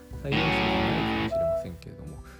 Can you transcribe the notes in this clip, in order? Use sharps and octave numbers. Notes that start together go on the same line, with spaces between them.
A2 F#3 C#4
E5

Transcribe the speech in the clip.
再現性がないかもしれませんけれども